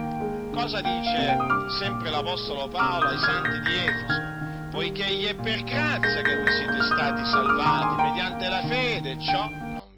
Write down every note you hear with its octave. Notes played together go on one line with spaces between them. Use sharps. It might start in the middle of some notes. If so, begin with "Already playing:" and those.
Already playing: D#3 A#3 G5
G#3
D3
A#3 G5
F5
C3
G5
D#6
G3 D6 F6
A#2
G#3
G#3
C3 D6 F6
D#6 G6
D#3
F6 G#6
A#2 G6 A#6
G6 A#6
A#2
G6 A#6
D#3 F6 G#6
D#3
G3
G3
A#2
A#2
G#3 G6 A#6
G6 A#6
G#3
G6 A#6
A#3 G6
F6
D#6 G6
A#3
G#3 D6 F6
D#6
D6 F6
D#3 A#5 D6
G#5 C6
A#3 G5 A#5
A#3
D#3
D#3
D3 G5
A#3